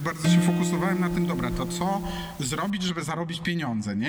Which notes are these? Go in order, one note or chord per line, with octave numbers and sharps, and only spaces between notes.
F3 D#4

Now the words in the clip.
bardzo się fokusowałem na tym, dobra, to co zrobić, żeby zarobić pieniądze, nie?